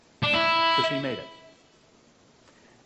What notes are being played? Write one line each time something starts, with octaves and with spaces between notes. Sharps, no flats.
D4
E4